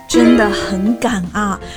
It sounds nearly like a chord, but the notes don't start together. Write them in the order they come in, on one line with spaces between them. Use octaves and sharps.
E4 F4 D5 G#4 D#5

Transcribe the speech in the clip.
真的很敢啊！